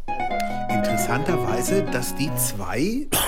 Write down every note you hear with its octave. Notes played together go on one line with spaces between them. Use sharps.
G#5
F#5
G#3 F5
B2 F#5
G#3 F#5
D#5
B2 F5
F#4
B2 G#4
B2 F#4
F#3 F#4
B2 D#4
F#3 C#4
F#3
B2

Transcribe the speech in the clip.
Also, Interessanterweise, dass die zwei,